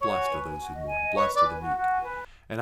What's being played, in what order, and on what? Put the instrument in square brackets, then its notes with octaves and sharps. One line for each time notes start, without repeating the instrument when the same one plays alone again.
[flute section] F#4 [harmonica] C#5
[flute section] G#5
B4
G#5
F#4
D#5
G#5
D#5
[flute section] B4 [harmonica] C#5
[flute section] B4 [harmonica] D5
[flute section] G#5
F#4
F#4
G#5
B4